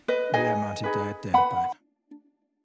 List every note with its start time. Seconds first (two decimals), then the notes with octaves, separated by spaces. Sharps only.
0.08 B4 D#5
0.34 D#4 G#4 B4 D#5 G#5
0.84 D#4 G#4 B4
1.33 C#4 B4 F#5 B5